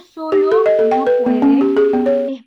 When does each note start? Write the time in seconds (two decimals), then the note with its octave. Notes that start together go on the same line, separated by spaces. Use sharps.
0.32 G4
0.52 A4
0.66 D#5
0.79 A4
0.91 G5
1.07 B4
1.26 B3
1.42 C#4
1.61 G4
1.77 G#4
1.94 B3
2.06 C#5